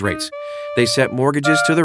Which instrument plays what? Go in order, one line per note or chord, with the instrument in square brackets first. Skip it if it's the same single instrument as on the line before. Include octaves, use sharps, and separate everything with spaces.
[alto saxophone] D#4
D5
[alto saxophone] D5 [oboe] F5